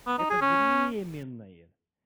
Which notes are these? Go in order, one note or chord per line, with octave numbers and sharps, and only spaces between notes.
B3
D#4
G#4
C#4